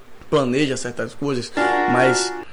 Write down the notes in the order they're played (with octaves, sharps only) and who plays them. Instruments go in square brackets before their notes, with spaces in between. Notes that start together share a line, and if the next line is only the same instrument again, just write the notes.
[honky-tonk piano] D4 [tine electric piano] F4 G#5 A6 [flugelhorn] F#4 [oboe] A#4